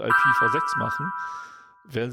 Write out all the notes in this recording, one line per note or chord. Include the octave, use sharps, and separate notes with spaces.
B5 D6 E6 F6 G6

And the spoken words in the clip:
IPv6 machen, werden